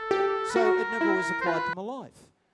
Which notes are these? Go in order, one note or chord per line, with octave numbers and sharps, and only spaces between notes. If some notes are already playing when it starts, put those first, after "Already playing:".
Already playing: A4
G4
B4
F#4 A#4
E4
C5
F4 B4